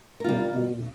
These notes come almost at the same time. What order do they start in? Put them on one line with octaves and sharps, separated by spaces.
A#4 F4 G3